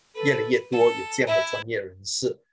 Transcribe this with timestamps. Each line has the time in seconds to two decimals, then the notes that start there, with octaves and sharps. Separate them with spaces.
0.15 A4 B4
0.72 A4
1.27 E4 E5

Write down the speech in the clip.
越来越多有这样的专业人士。